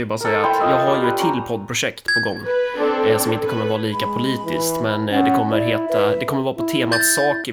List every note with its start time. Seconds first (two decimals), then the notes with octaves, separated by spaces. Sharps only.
0.20 A4 A#4
0.44 E4 C5 G5 C6
0.60 F4 D#5 E6
0.87 G3 D4
1.04 B4
1.19 C#4 A#5
2.08 G#6
2.45 B4
2.77 C4 D4 A4
3.43 A4 B4
3.93 G#3 B5
4.44 E3
5.11 C#4 F#5
5.50 E4 D5
5.89 B4 E5
6.59 E4
6.92 G6 A6